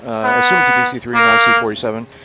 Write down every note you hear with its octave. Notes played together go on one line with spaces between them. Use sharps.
B3
A#3